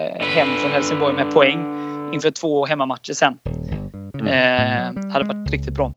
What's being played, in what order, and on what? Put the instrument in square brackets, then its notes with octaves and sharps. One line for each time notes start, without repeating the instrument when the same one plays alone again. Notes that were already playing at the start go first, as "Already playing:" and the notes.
[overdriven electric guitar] D3 B4
[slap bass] D#1
G1
G2
C#3
A2
F#3
G3
G#3
C#2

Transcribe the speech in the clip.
hem från Helsingborg med poäng inför två hemmamatcher sen. Mm. Hade varit riktigt bra.